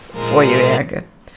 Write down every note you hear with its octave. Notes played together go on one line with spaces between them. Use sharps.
A#2 F3 G#3 A#4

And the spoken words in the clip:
voor je werken.